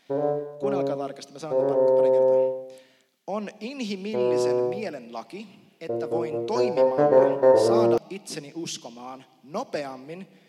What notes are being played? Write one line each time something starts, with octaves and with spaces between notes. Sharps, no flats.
C#3
D3
C#3
C3
C#3
C3
B2
A#2
A#2
A#2
B2
C3
D3
C3
C#3
C3
A2
A#2